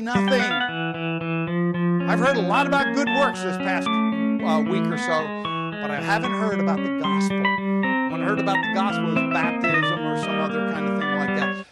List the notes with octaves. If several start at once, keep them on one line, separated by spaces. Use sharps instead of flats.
G3
G5
B3 F#5
F5
F#5
E3
E3
E3
F3
F3
C#4
F3 G#5
C#4 E5
A#3 G#5
F#3 A5
F#3
C#4
A3 D6
C#4
A3
E3
B3
G#3
E3 C#6
G#3
E3
G3 C#6
G3
C#4
G3 C6
G3
B5
G3
C4 A#5
E3
C4
A#5
A3 A5
E3 F5
C4 E5
E5
A#3 D#5
E5
D#3 D#5
D5
A#3
G3 D#5
A#3
G3
B3 D5
G3
C#5